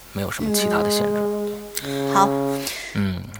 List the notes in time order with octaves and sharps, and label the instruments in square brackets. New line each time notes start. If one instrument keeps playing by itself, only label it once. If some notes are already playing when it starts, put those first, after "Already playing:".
[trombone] G#3
C#3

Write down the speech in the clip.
没有什么其他的限制了，对。好，嗯，